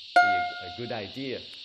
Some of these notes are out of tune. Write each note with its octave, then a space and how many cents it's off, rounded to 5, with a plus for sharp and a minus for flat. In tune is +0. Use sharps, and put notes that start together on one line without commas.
F5 +30